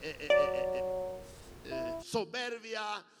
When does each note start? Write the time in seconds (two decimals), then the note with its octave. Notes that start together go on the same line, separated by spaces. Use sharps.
0.30 F#3 D5
1.71 E4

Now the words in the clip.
eh, eh, soberbia,